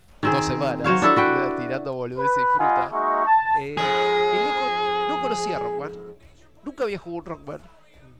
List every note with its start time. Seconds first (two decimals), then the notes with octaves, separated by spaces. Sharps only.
0.23 D#3 C4 G#4
0.84 F#3 C5 C#5 F5
1.02 D4 E4 A4
1.16 F#4 B4 G5
2.18 B4
2.59 G3 F4 D#5 F#5 G#5
2.92 G#3 A#3 D#4 F#4 E5 C#6
3.26 A5
3.77 F2 G#2 G#3 G#4